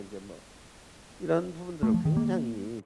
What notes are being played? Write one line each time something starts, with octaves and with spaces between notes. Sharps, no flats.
A3
F3
D#3
A#3